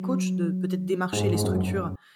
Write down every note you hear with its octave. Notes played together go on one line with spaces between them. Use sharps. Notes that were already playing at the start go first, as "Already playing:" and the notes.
Already playing: F#3
G#2
G#2
F#2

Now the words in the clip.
coachs, de peut-être démarcher les structures